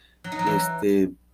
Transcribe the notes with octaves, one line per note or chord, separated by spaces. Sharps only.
F#3
D#4
F#3
E3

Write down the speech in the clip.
este,